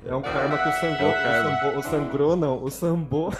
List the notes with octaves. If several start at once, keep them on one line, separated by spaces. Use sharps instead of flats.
D#2 F3 A#3 C4 D5 F#5
E5 F#5
E3 G#3 C4 D4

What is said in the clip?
é um karma que o É sangrou, o karma. o, sambo, o sangrou não, o sambô.